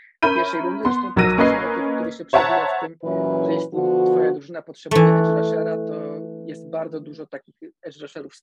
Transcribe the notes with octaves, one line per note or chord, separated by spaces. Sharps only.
C#4 A#4 E5 B5 G6 D#7
B3 C6
B1 F#3 A#4 E6 A#6 D#7
A#3 C#4 B4 D#5 C7
C5 C#5 E5 F#5 A5 A#5
A#2 E3 F#3 C#4 E4 B4
D3 F3 B3 F#4
E3 A3